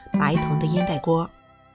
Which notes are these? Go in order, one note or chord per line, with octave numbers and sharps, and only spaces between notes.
G3
D#3 A3 F#4 G5 B5
D5 G5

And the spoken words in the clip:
白铜的烟袋锅，